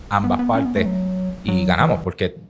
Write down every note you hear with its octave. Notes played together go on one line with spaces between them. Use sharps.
B3
B3
C#4
B3
A3
F#3
F#3
E3